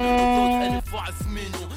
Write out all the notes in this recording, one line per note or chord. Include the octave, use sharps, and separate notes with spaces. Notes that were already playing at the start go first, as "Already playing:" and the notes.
Already playing: B3